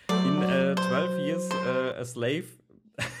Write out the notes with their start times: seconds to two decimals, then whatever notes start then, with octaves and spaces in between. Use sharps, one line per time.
0.09 F#3 A3 C5 D5
0.38 F#3
0.77 C5
1.51 C5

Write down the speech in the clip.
In äh, 12 Years äh, a Slave